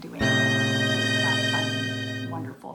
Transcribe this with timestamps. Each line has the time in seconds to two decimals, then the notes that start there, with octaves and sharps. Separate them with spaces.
0.21 A2 C3 D#5 G6 A#6